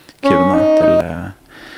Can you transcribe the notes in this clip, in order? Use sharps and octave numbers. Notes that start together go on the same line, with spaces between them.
C#4
D#4
D#4